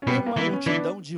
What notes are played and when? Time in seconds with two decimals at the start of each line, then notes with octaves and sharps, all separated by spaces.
0.02 C#4
0.07 B2 G3 B3
0.26 A#3
0.37 E3 B3
0.53 C#4
0.66 E3 B3 D4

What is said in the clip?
uma multidão de